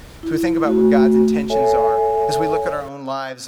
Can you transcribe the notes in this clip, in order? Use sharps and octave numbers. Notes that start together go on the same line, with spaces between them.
E4
A3 F#4
A4 C#5 E5 G#5